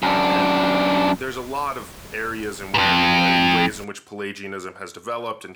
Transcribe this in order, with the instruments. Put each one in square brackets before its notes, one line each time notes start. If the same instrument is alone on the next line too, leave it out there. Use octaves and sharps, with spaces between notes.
[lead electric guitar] F#2 D4
F2 G#2